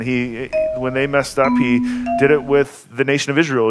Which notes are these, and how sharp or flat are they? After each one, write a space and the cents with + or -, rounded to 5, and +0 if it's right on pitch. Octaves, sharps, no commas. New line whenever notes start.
D#5 +20
B3 +0
F5 -30